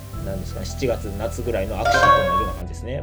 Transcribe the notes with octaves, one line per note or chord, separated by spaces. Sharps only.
F5
C5
C#5